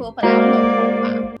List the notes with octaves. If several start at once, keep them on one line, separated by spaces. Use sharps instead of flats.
G#3 A#3 F#4 C5 D5 A#5